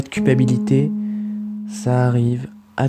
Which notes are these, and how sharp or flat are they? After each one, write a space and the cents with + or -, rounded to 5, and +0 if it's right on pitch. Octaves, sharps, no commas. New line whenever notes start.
G#3 +20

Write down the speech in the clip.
de culpabilité, ça arrive à